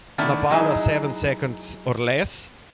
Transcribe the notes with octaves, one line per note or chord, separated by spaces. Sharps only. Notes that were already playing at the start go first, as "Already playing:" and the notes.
D#3 A3 B3 D4 E4
D3 F#3 G#3 C4 D#4 E4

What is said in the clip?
napada Seven Seconds or Less,